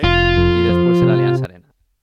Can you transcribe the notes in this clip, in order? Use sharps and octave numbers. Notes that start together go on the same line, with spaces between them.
F1 F4
F2
F3
C3